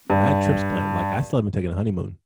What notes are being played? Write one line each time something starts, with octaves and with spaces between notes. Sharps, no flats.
G2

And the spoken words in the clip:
I had trips planned. Like I still haven't taken a honeymoon.